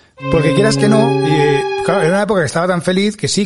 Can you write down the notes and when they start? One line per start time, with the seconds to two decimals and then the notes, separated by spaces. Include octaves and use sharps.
0.21 C#3 C5
0.79 G4 G#5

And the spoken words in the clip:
Porque quieras que no, eh, claro, era una época que estaba tan feliz que sí,